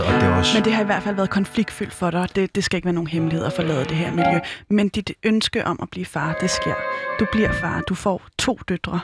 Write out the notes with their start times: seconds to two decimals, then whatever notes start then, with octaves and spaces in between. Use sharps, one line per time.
0.08 B2 D3
3.15 B2 F#3
3.58 E3 F3 A#4 D#5
4.19 G2 C#4 F5 G5
6.22 C5 C#5 D#5
7.09 D5
7.46 F4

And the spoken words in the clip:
Og det er også... Men det har i hvert fald været konfliktfyldt for dig. Det, det skal ikke være nogen hemmelighed at forlade det her miljø. Men dit ønske om at blive far, det sker. Du bliver far. Du får to døtre.